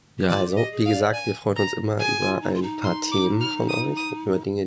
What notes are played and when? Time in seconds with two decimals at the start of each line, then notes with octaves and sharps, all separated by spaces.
0.19 G4
0.28 F4 D5
0.50 G4
0.57 D#5
0.72 G#4
0.85 F5
0.93 D5
1.14 G#5
1.56 A#5
1.99 G#4 G#5
2.19 F4
2.41 D#4
2.54 F4
2.62 D#4
2.84 C6
3.11 D6
3.41 F6
3.69 D#6
3.96 D#6